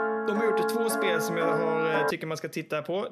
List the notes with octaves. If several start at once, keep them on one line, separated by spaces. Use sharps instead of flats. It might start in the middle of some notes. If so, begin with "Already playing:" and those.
Already playing: A3 C#4 F4
A3 C#4 F4
A3 C#4 F4
A3 C#4 F4
D3 G3 C4